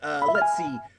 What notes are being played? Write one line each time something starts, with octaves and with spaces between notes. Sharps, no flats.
B5
E5
F6
G#5